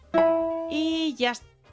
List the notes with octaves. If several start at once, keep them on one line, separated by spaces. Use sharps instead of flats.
E4 B5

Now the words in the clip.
Y ya está,